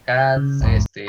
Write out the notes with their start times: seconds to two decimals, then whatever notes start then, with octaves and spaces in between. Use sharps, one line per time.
0.19 G6
0.37 C#3
0.61 A#1 E2 G#2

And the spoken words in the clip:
Cats, este,